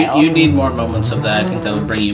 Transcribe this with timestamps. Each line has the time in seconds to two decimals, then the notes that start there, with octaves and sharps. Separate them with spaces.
0.17 E3
0.32 D3
0.47 F#2
0.62 E2
0.77 E2
0.96 A2
1.06 B2
1.17 D3
1.27 E3
1.37 F#3
1.52 E3
1.67 D3